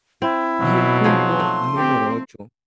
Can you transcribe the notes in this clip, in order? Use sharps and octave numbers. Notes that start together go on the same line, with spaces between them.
C4 E4
B2 F#3
F3 D#4 G#4 C6
A3
C4 G4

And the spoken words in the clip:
Y el punto número 8